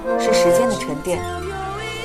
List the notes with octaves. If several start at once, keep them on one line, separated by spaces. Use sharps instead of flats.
A#3 C5
D5
F3 C5
C3
C3